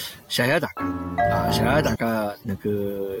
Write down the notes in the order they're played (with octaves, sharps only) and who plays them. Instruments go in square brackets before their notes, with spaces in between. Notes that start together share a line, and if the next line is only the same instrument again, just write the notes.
[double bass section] F2 [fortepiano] C#4 C#5 E6
[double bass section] A1 D2 A2 [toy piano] D5 F5
[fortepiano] D#2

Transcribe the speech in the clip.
谢谢大家啊，谢谢大家能够